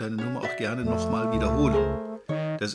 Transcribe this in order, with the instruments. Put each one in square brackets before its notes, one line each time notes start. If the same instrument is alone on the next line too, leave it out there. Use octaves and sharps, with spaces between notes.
[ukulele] C#4 C#5
F#4 D5 E5
[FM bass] F2 [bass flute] A3
[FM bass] C#2
[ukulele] G#4 A#4 C5
[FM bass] D#3 [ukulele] C#5 [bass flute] D#5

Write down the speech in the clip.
deine Nummer auch gerne nochmal wiederholen. Das